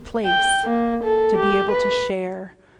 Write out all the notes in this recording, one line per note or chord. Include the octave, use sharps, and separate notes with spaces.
G5
A#3
A4
G4
B4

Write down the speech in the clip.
place to be able to share